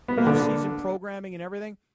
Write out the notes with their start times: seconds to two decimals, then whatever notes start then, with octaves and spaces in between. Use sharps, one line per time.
0.08 B3
0.18 A#3
0.27 D3